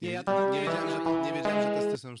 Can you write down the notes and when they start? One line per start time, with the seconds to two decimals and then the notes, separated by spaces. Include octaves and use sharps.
0.27 G3
0.67 E3
1.06 E3
1.45 G#3